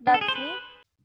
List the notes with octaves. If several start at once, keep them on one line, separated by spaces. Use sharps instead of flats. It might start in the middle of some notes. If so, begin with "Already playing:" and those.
D4
A4
G#4
C5
B4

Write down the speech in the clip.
That's me.